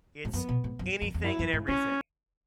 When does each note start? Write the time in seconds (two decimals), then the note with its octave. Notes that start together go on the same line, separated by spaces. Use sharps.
0.25 G#2
0.33 F#2 B3
0.49 B2
0.64 G#2
0.79 F#2
1.02 F#2
1.14 E2
1.24 F#2 E4
1.39 F#2
1.53 G#2
1.68 C#3 C#4